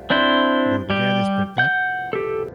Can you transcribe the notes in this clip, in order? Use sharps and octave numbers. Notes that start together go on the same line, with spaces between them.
C4 D4 E4 C5
G3 G4
F#5 G6
G4 A4